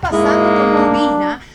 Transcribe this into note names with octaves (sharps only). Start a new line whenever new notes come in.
G#2 G#3 A#3 E4
D4